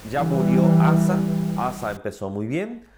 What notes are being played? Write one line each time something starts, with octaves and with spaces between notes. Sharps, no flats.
E3 G3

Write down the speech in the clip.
Ya murió Asa. Asa empezó muy bien.